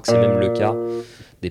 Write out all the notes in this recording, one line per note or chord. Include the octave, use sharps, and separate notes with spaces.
A#2